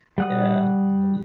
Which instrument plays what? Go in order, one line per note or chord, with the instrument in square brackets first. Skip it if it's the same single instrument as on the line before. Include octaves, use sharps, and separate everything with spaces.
[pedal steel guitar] G3 F#5 D#6